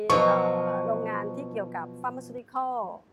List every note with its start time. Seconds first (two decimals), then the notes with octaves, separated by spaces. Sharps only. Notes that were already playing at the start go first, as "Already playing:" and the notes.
0.10 B2 F3 F#3 C#6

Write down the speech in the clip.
เอ่อโรงงานที่เกี่ยวกับ pharmaceutical